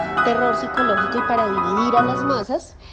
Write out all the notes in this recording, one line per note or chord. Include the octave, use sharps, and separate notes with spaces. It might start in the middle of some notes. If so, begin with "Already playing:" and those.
Already playing: D#2 D#3 F#3 E5 F#5 G#5
D#6 F#6
E6 G#6
D#6 F#6
B5 D#6
B5 D#6
B5 D#6
C#6 E6
B2 F#3 B3 D#6 F#6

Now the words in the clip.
terror psicológico y para dividir a las masas